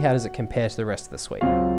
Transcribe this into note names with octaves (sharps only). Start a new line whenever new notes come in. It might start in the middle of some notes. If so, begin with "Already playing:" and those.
Already playing: F#4 F#5
C#2 C#3 F#3 C4 F4 F5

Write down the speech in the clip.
How does it compare to the rest of the suite?